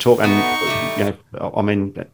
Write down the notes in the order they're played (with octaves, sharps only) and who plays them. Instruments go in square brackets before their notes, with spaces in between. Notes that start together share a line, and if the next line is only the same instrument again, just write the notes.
[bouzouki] A3 B3 F#4 [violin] D#4 C#6
[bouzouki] G3 A3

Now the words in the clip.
talk. And you know, I mean,